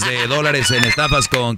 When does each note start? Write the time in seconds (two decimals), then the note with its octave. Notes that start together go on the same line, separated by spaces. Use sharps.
0.64 F#6
0.75 A6
0.86 C7
0.98 D#6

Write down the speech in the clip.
de dólares en estafas con